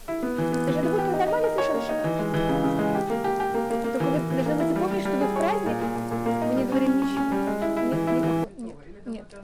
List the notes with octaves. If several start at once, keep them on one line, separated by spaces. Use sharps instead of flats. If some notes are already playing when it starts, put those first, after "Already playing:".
E4
B3
E3
B3
E3
B3
G4
D#4
D#4
A#4
C#5
A#3
D#4
E3
G#3
E3
C#3
C#3
G#3
G4
A#3
G4
G4
A#3
A#3
A#3
E3
E3
E3
A#3
E4
G3
G3
G3
G#4
C#5
G#4
A#2
A#2
A#2
A#2
A#3
D#4
G3
C#4
C#4
C#4
C#4
G3
G#3
E4
E4
E3
E4
E3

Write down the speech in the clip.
Значит, это будет как нормальный совершенно шаббат. Только вы должны будете помнить, что вы в праздник, мы не говорим ничего. Нет, никакой, нет, нет.